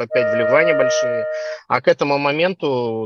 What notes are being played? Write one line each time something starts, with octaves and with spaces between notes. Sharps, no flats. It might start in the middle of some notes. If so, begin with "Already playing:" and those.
A#4 D5 D#5